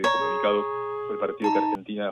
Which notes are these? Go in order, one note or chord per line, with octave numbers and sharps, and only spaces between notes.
C#5 A#5
G#4
D#4 A5 A#5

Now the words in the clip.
de comunicados fue el partido que Argentina